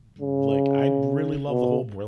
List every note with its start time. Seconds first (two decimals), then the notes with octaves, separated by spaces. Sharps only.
0.22 C#3
1.49 B2